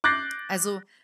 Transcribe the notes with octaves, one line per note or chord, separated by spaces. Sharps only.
D6 F#6 G6 A6 A#6 C7